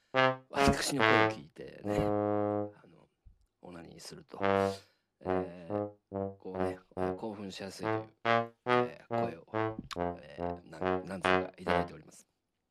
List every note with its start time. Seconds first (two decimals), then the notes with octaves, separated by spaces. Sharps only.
0.14 C3
0.57 C#3
0.99 A2
1.85 G#2
4.41 G2
5.26 F#2
5.69 G#2
6.12 G2
6.54 F#2
6.97 F#2
7.83 A2
8.25 A#2
8.67 B2
9.11 A#2
9.53 A2
9.96 F2
10.38 F2
10.81 F#2
11.24 F#2
11.66 F2